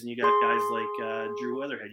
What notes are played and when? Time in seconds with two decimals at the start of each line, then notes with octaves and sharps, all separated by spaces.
0.23 G#4 C6